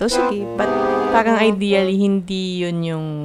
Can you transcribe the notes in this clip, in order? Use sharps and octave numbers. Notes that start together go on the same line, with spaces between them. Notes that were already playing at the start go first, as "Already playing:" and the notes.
B3 C4 E4 B4 C5
A#2
G#2 C3 B3 G4 G#4
G#3
F#3 C#4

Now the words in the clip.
Oh sige, but parang ideally, hindi yun yung